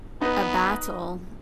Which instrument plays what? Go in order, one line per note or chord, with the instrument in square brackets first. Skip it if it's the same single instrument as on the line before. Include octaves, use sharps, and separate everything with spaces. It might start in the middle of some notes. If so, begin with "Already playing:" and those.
[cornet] B3 [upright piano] D#4 B4